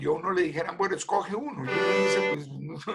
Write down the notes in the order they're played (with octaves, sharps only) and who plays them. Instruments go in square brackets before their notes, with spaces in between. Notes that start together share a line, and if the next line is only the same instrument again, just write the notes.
[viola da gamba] F#3 G4 G#4 [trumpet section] D4 [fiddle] B4